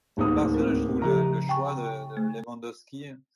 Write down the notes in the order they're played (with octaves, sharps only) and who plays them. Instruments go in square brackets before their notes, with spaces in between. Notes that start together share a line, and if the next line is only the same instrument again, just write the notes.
[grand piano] D1 D#2 D#6
[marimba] C4 A#4
[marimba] C#3 F3 G4 [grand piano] A#5
[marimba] G5 G#5 C#6
A3